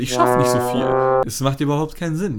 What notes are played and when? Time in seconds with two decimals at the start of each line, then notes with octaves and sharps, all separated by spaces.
0.10 B2
0.73 C3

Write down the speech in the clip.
Ich schaffe nicht so viel. Es macht überhaupt keinen Sinn.